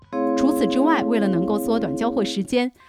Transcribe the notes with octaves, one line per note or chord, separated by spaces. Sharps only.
A3 C4 E4 G#4 C#5 F5